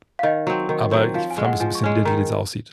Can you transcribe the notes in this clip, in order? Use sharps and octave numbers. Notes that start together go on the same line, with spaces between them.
F5
D#3 D#5
F#3 C4
D#3
F#3 C4
F3 F5
G#5
G#3 C#4
F#5
F3 G#5
C#6
G#3 C#4
D#3 A#5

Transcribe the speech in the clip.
aber ich frage mich so ein bisschen, wie der Deal jetzt aussieht.